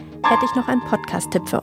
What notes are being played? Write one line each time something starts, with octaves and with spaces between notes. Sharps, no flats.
A5 A#5 C6 D6 G#6 A6